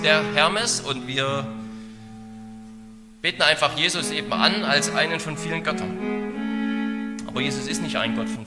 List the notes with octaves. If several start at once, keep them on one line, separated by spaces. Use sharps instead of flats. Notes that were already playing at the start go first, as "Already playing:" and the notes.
Already playing: E3 G#3
B2
B2
A2
A2
B2
D#3
G#3 B3
F#3 A3
E3 G#3
E3 G#3
F#3 A3
G#3 B3
A3 C#4
G#3 B3
A3 C#4
A3 C#4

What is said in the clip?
der Hermes und wir beten einfach Jesus eben an als einen von vielen Göttern. Aber Jesus ist nicht ein Gott von